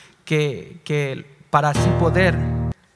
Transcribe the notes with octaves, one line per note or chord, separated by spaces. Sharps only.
D#2 A#2